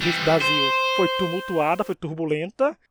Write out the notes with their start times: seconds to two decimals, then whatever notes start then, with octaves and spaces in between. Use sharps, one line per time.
0.02 E3 G3
0.41 C5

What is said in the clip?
Race Brasil foi tumultuada, foi turbulenta.